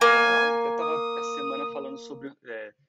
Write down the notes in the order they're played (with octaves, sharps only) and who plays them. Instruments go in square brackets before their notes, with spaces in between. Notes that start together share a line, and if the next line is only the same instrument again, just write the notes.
[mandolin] A#3 [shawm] G#5
[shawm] D#6